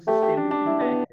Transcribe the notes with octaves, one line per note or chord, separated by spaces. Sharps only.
A3 G4
G4
D4
D4
E4
B3